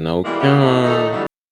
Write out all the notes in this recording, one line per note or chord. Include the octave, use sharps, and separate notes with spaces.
B2 E3 G3 G#3 A#3
C#3 B3 C#4 G4 E5 F#5
E2 A2 C3 A3 C#4 D#5
D#2 A#2 A3 D#4 A4
D3 E3 F#3 G3